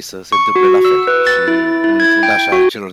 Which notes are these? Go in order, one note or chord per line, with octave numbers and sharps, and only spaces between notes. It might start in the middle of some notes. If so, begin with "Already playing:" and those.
C#6
F#4
E6
B4
A6
E4
E4
G#6
G5
F#4